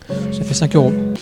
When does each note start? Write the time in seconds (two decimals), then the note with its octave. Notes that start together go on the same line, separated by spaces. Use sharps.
0.09 F#2 C#3 G#3 C#5
0.74 F#2 C#3 G#3 B4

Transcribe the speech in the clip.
Ça fait 5 euros.